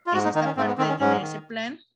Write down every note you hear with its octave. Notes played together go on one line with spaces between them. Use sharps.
F4
G#2 F#4
D#4
D#3 D#4
C#4
G#2 C4
B3
D#3 C4
C#4
G#2 C#4
D#3